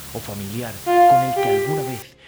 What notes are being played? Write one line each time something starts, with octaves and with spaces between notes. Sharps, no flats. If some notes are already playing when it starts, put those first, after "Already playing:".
F4
G4